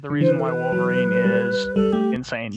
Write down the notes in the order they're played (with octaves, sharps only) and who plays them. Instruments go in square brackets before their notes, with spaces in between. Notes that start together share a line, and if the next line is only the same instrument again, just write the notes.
[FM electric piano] D3
[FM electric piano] E3 [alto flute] C5
[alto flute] B4
A4
B4
[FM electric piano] F#3
G3
[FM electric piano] G3 [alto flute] A4
[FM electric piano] A3 [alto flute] G4